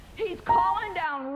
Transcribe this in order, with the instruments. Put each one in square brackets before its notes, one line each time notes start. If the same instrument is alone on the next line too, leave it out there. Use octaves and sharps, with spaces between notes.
[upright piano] A#5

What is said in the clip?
he's calling down